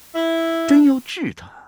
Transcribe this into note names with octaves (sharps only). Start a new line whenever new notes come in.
E4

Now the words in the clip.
真要治他